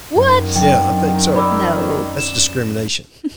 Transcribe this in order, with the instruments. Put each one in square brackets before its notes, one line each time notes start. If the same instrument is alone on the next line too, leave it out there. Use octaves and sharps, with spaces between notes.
[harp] F#2 F#4 [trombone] D#3
[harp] F#3 C4 D4 [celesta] G5
[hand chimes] D5 [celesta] B5 D6 E6
[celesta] E7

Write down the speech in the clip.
What? Yeah, I think so. No. That's discrimination.